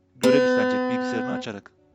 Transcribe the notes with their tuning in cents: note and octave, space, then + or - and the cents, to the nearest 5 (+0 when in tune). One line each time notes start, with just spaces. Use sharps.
B3 +40